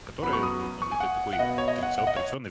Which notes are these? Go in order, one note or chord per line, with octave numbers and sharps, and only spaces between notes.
F#2 F#3 B3 B5
C#6
D#6
C#6
G#5
F#5
F#5
B2 B3 D#5
C#5
D#5
F#5
F#5
D#5
C#5